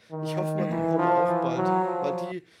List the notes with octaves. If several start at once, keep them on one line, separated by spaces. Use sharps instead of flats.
D#3
E3
F3
E3
F#3
F3